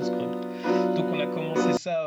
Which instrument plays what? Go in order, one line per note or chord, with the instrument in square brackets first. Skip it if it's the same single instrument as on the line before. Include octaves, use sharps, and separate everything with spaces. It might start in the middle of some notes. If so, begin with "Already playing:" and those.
Already playing: [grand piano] F#3 B3 D4 F4 B4
F#3 B3 D4 F4 B4
F#3 B3 D4 F4 B4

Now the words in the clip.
Scrub. Donc on a commencé ça...